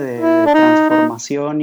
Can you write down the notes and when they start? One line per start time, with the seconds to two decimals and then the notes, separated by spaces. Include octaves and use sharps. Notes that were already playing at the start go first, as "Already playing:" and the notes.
0.19 E4
0.46 D4
0.54 D#4
0.89 D#4